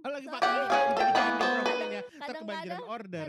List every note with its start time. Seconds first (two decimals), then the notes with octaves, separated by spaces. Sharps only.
0.42 G4 F#5
0.70 C#4 G#4 F5
0.97 A4 G5
1.15 E3 A#3 B3 F#5 B5
1.41 B3 C5
1.66 B4